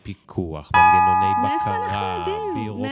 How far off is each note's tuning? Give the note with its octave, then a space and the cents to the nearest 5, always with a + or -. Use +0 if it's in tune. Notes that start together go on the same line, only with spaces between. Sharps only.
G#5 +30 B5 -20 D#6 -40